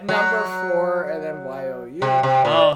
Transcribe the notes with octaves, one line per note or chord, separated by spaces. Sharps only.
F#3
C3
C3
A#2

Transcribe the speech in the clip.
number four, and then Y O U. Oh,